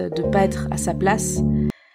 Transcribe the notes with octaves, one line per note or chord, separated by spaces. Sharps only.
A#4
D2 C5
D2
D3
F#3
D2